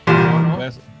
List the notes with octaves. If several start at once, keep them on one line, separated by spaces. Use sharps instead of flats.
C2 A#2 E3 G3